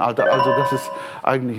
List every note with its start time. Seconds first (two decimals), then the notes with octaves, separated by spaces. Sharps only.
0.19 D#5
0.26 C#5
0.33 C6
0.39 B5